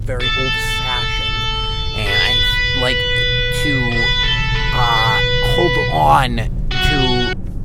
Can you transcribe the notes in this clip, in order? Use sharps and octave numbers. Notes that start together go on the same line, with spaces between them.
A4
B4
B4
A4
B4
F#4